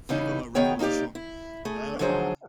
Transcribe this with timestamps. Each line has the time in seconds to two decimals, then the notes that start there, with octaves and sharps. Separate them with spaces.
0.09 E2 C#3 E3 G3 D#4
0.55 F#2 D#3 B3 G#4 C#5 G5
0.79 A#3 D#4 F#4 G4 D5
1.15 E4
1.65 A3 G#4
1.99 D3 D#3 F3 F#3 G#4 C5